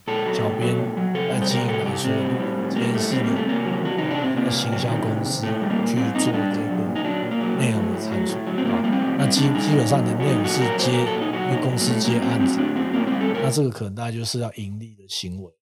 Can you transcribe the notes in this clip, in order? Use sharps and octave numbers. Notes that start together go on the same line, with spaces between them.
A#2 A4
F#3
A#2
F#3
A#2
F#3
C3 A4
G3
C5
C3 A#4
G3 A4
C3 G4
G3 C4
A2
G3
A2
G3 A#3
A2 A3
G3 C4
A#3
C3
A3
C3 A#3
F#3
D#3 F#4
C3 D#4
D4
C3
C4
C3 A#3
C3
F#3
D#3
C3
C3
A#2 A3
G3
A#3
A#2
G3 C4
A#2 D#4
D#4
G3 D4
A#2
F#3
A#2
D#4
F#3 D4
A#2
A#3
F#3
A2 A3
F#3
A2
F#3
A2
F#3
C4
A2 A#3
G3 A#3
C4
A2
G3 C4
A2 D4
G3 D#4
A#2
F#3
A#2
F#4
F#3 D#4
A#2 F#4
F#3 A#4
A#2 C5
F#3 A#4
A4
A#2
D#4
F#3 F#4
A#2 D#4
F#3
A#3
A2 A3
F#3 A#3
A2 C4
F#3 C4
A2 D4
F#3 C4
A2 A#3
G3 C4
A4
A2
A#4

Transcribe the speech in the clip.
小编在经营来说，如果你今天是呢，啊，比如说在行销公司哦去做这个内容的产出的话，那基基本上你的内容是接因为公司接案子而来，那这个可能大概就是要盈利的行为，